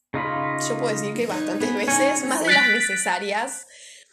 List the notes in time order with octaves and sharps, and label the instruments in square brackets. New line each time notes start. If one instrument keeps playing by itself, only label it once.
[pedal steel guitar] C#3 D#4 F4 B5
[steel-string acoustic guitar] D#4 B4 C#5
B3 G#4 B4
[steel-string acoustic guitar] C#3 D#4 [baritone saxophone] C#4
[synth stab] F#6 A6 B6 D7